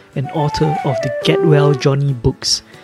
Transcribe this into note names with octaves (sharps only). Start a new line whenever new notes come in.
F#5
A5
A5
G5
F#5
E5
D5
G4
F#4